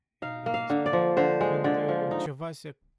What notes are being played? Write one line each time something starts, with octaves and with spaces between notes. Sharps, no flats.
D#4 F5
A#3
F5
D3
D5
F3
D3 C5
G#3
D3 D5
F3
D#4